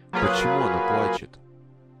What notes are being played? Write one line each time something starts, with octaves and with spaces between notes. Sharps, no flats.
F#3 A#3 F4 G#4 B4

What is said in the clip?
почему она плачет.